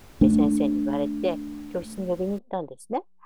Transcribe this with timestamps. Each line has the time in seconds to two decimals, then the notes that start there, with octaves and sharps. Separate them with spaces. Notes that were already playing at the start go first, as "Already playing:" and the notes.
0.21 A3 D4